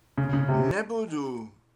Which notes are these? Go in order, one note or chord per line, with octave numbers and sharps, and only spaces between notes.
C#3
C#3
C3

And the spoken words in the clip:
nebudu